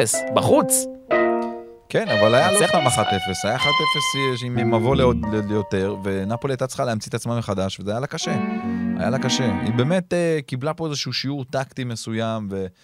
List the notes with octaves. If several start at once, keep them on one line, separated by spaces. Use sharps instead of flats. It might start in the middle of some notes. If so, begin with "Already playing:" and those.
C4 E5
A#3 F4 D#5 E5
D#5
F#5
C6
A2 F4 F5 F#5 C7
D#2 F3 A#3
D5 A#5
G3 A3 F#4
F#2 A#3
A#3 B3 D#4 G4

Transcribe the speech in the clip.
בחוץ. כן, אבל היה לא סתם 1-0, במשחק. היה 1-0 עם מבוא ליותר, ונפולי הייתה צריכה להמציא את עצמה מחדש, וזה היה לה קשה. היה לה קשה. היא באמת אה, קיבלה פה איזשהו שיעור טקטי מסוים,